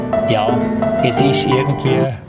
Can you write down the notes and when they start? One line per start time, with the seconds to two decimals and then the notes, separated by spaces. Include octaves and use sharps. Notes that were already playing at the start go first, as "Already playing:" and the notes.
Already playing: B2 A3 D5
0.13 E5
0.48 B2 A3
0.82 E5
0.99 F5
1.09 F5
1.17 D3 G3 G5
1.52 B5
1.85 A2 E3 G3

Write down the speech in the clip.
ja, es ist irgendwie